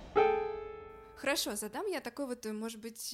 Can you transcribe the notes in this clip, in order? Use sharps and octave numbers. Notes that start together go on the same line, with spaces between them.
G#4 A4 G5